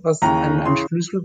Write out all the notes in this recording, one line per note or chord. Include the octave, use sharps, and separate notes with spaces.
D#2 C#3 E3 A#5
C#3 E3 C6